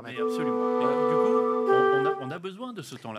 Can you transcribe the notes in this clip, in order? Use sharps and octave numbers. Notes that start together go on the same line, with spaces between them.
B3 A4 D6
G4